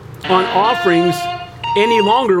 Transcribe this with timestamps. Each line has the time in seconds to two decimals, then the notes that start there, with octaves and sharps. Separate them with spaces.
0.24 D3 A#3
0.64 F4
1.64 A#5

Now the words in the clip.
on offerings any longer